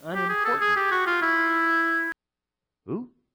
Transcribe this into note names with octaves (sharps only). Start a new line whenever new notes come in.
G4
G#4
A4
G#4
G4
F#4
F4
E4